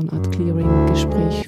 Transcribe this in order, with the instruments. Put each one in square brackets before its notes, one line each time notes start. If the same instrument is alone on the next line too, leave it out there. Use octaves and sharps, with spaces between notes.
[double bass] F#2
D2 E4
G#3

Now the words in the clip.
eine Art Clearing-Gespräch